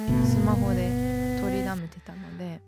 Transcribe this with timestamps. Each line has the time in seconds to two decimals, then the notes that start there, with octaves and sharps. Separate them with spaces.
0.07 G1 B2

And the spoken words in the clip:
スマホで取りだめてたので。